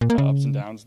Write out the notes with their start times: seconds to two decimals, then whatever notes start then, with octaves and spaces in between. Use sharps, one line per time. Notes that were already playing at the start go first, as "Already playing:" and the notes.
0.01 A#2
0.10 A#3
0.18 C#3